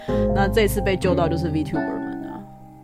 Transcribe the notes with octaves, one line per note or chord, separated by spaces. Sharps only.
A1 G#2 B2 G#4 C5
E2 B2 D3 C#4
C#4 E4 F#5 A5